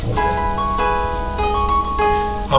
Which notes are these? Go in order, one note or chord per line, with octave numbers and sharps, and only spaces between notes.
E4 G#4 B4 B5
B5
C#6
E4 G#4 B4
G#4 D#5 D#6
C#6
C#6
C#6
G#4 D#5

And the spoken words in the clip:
tar du dig? Ja,